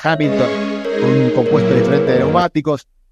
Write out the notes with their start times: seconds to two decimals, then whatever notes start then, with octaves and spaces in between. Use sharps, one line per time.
0.08 C#5 E5
0.24 G#3 C#4 G#4 B4 C#5 D#5
0.85 G#3 D#4 G#4 A#4 C#5
1.46 A#2 F#3 A#3 E4 A#4 C#5
1.77 G#4 B4
1.92 A#4 C#5
2.07 F#2 D#3 A#3 B4 D#5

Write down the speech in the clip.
Hamilton con un compuesto diferente de neumáticos.